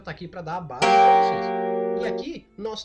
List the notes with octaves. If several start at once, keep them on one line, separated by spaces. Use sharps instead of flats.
F#3 A#3 G4